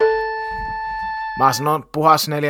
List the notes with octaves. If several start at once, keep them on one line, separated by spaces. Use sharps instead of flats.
A4 A5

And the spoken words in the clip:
Mä sanon puhas